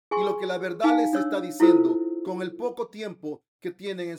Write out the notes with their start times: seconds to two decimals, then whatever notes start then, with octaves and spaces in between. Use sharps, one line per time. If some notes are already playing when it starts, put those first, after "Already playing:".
0.11 G#4 G#5 C6 C#6
0.84 D#4 F5 G#5
1.13 D4 C#5 E6
1.60 E4 F4 A4 C5 E6